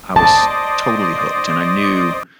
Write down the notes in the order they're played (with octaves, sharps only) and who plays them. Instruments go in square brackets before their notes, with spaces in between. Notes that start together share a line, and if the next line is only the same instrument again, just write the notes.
[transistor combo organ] C5 D5 D#5 [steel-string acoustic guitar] A5